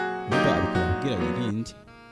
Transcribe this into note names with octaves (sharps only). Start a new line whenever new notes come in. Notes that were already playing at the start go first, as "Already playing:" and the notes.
Already playing: F#3 A#3 F#4 G#4
A#2 F#3 A#3 D#4 G4
F#4
A#2 F#3 B3